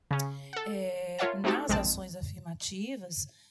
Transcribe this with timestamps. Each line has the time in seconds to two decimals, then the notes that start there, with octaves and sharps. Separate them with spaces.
0.11 C#3 C#4
0.53 A4 F#5
1.18 F4 A#4 C#5 E5 F#5 A5
1.44 A3 C4 D#4 F#4 G4 A4
1.68 A#1 G#3 C4 D5 A5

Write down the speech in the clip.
é, nas ações afirmativas,